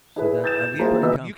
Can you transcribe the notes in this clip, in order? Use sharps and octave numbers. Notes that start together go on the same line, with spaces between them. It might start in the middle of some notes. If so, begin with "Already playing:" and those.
E4 G#4 B4
G6 A6 E7
A#3 E4 F4 G4 G#4 C5
B2 E3 B3 B4 D#5 E6